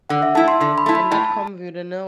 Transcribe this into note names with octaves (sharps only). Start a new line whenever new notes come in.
D3 F#5
E5
A3 E4 A5
C6
D3 C6
B5
A3 E4 A5
B5
A2 A5